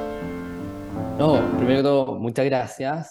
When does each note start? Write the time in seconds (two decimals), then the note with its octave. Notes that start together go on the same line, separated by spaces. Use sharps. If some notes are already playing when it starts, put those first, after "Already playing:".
Already playing: A3 D4 A4 C5 F5
0.21 F2
0.59 G2
0.90 G2
0.96 F2 A2
1.23 F2
1.33 G2 A3 C4 F4
1.52 F2 A2